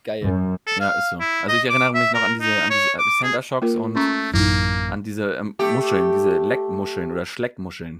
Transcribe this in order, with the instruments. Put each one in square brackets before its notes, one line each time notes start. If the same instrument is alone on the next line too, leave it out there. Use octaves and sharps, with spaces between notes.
[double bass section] F#2
[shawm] A4
F5
E4
D#5
D6
E5
A#4
D#4
C#5
D6
G#4
[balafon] A#3 F4 A#4
[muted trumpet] A3 [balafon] C#4 A#5 C#6
[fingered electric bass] A1 F#2 [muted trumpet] A#3 [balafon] D#4 E4
[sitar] A3 G4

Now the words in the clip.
Geil. Ja, ist so. Also, ich erinnere mich noch an diese, an diese äh, Center Shocks und an diese ähm, Muscheln, diese Leckmuscheln oder Schleckmuscheln.